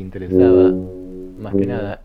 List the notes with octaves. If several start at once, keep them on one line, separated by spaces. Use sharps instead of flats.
F#2
G2